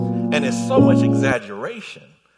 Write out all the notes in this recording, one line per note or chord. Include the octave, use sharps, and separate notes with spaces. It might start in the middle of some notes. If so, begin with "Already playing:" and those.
Already playing: A#2 F#3 B3 F4
A#2 G#3 C#4 F4 G#4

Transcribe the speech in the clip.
and is so much exaggeration